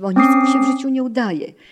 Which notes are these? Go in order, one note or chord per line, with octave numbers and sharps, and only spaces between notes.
C4 C#4 D6 D#6 C7